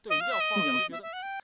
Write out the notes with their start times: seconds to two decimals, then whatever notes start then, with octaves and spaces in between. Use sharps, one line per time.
0.10 D#5
0.20 F5
0.31 E5
0.40 D#5
0.92 E5
1.02 E5
1.13 F#5
1.23 G5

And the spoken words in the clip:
对，一定要放着，就觉得